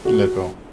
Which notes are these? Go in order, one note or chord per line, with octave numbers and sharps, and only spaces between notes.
F#4